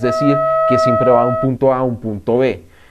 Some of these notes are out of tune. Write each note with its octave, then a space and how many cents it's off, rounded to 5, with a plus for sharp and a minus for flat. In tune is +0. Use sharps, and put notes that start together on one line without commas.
E5 -40